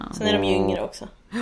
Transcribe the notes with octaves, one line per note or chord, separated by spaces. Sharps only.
G2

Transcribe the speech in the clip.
Sen är de ju yngre också.